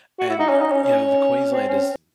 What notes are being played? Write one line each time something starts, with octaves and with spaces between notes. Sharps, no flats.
F#4
E4
D#4
C#4
D#4
C#4
C#4
C4
C#4